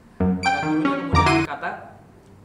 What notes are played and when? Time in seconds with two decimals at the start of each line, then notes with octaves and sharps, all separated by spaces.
0.20 F#2
0.43 G5 D7
0.63 D#3
0.85 C#4
1.13 F2 D3 A#5 D6
1.26 E4 F#4 C6 D#7